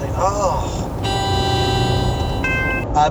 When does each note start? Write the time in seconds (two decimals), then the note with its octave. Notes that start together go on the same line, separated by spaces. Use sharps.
1.03 B1 F#2 G4 B5
2.44 C5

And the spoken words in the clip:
like, oh. Uh,